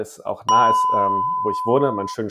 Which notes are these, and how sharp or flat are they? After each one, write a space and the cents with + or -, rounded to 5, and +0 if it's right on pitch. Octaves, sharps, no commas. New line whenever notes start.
B5 +35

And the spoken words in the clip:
es auch nah ist, ähm, wo ich wohne, mein schöner